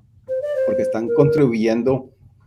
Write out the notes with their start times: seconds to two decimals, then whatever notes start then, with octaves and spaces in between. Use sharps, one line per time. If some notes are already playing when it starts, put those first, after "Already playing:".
0.29 C5
0.42 D5
0.56 C5
1.07 A#4